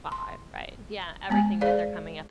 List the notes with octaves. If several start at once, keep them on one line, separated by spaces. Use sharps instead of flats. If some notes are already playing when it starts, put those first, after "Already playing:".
C6
G#3 B3 G#5
G#4 C5 D5 F5